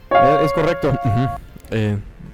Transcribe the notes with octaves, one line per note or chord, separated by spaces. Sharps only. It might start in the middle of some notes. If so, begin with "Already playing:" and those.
C#5 F5